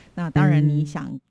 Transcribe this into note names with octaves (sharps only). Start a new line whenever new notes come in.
D3